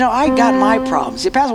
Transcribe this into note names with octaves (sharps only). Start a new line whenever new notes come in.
C4